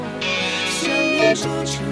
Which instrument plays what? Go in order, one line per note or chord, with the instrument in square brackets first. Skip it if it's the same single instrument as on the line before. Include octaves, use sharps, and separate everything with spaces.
[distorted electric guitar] F#3
D#5
[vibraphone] A4 E5 [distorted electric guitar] A#4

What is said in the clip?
相拥着承